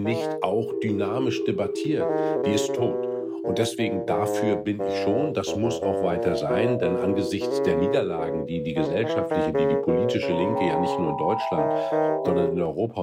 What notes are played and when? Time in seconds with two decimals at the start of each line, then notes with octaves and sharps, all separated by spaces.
0.05 D#3 G#4
0.13 E3
0.21 D#3
0.28 A#4
0.51 G#4
0.69 G4
0.73 E4
0.95 G4
1.12 G4
1.18 E4
1.36 G#4
1.41 G4
1.58 G#4
1.75 E4
1.91 G4
2.00 E3
2.09 D#3 G#4
2.31 B2 G#4
2.43 C#3
2.53 G4
2.67 C#3
2.76 B2 G4
2.99 G4
3.21 E4
3.44 A#2
3.78 A#2
4.07 A#2
4.11 G#2
4.79 G2 G4
4.96 G4
5.13 A#4
5.47 E2 C#5
5.63 E2
5.81 G2
6.10 G#2
6.14 A#2
6.29 E5
6.42 D#5
6.49 B2
6.56 C#5
6.69 B4
6.82 B2 A#4
6.99 G4
7.17 E4
7.40 B2
7.50 C#3 G#4
7.67 G#4
7.92 G4
8.01 G#4
8.18 C#3 B4
8.52 B4
8.76 D#3
8.86 C#3
9.03 D#3
9.09 E3
9.31 D#3
9.54 C#3 G#4
9.71 A#4
9.88 B2 B4
10.04 C#5
10.22 C#3
10.31 A#5
10.39 G#5 B5
10.55 G5 A#5
10.73 G5 A#5
10.90 G#5 B5
11.06 G5 A#5
11.18 B5
11.23 G5 A#5
11.40 E5 G#5
11.57 D#3 C#5 E5
11.74 C#5 E5
11.91 D#3 B4 D#5
12.09 G4
12.24 C#3 G4
12.33 G#4
12.41 G4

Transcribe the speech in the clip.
nicht auch dynamisch debattiert, die ist tot. Und deswegen dafür bin ich schon, das muss auch weiter sein, denn angesichts der Niederlagen, die die gesellschaftliche, die die politische Linke ja nicht nur in Deutschland, sondern in Europa